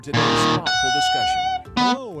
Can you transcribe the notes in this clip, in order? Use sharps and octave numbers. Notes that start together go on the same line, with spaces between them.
A#2 D#3
F#5
B3